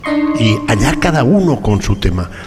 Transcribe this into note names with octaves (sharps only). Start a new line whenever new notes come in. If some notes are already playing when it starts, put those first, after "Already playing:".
D4 D#4 D#5 C6 C#6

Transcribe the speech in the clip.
Y allá cada uno con su tema.